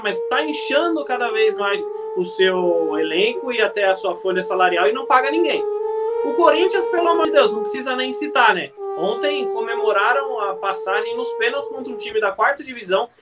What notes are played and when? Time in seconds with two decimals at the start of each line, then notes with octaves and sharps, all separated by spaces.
0.11 A#4
0.40 A4
1.00 G#4
1.31 G4
1.60 G#4
1.89 A4
2.20 A4
2.50 G#4
3.10 A#4
3.70 A4
4.30 A4
4.89 A#4
5.20 A4
5.49 G#4
5.79 A4
6.09 A#4
6.39 A4
6.68 A#4
6.98 G#4
7.28 G#4
7.88 G#4
8.79 G4
9.68 G#4
9.98 A4
10.57 A4
10.87 A#4
11.47 A4
11.77 G#4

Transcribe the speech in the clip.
Mas está inchando cada vez mais o seu elenco e até a sua folha salarial e não paga ninguém. O Corinthians, pelo amor de Deus, não precisa nem citar, né? Ontem comemoraram a passagem nos pênaltis contra um time da quarta divisão.